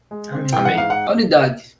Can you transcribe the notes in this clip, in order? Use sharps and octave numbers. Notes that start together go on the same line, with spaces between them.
G#3
C4
E3 G5
F#5
G#2 F5
F#5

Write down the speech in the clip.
Amém. Amém. A unidade.